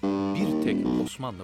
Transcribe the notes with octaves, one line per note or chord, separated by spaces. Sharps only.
G2
D#2
E1
B1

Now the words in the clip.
bir tek Osmanlı